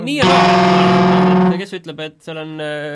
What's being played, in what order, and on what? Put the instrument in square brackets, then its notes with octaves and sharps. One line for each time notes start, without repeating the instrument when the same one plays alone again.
[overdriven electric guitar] F#3 F4